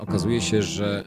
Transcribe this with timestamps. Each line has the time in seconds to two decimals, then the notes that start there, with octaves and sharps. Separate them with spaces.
0.07 F#1 E2 D#3
0.36 F2
0.55 B1
0.82 A#3 A#4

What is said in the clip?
okazuje się, że